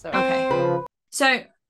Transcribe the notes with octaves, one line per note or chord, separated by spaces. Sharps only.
C4 C5
C#3 F3 B4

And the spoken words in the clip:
So okay. So